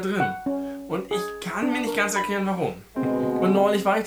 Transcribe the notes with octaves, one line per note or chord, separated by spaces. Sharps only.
F#5
C#4
G#4
D4
A#4
B5
D2 B2 G#3 C4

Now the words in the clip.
drin. Und ich kann mir nicht ganz erklären, warum. Und neulich war ich